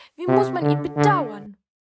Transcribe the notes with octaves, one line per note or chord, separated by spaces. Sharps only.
C3
D3
D3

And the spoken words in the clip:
Wie muss man ihn bedauern?